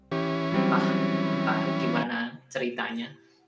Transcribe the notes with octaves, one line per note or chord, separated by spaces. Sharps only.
E3 C#4 G4
F#3 G3 C4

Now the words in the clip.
entah entah gimana ceritanya,